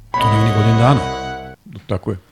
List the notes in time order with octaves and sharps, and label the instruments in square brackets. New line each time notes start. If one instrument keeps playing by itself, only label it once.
[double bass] C2 [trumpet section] E4 F#5 [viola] C#5 D#5 [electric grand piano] B5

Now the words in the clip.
to nema ni godinu dana. Tako je.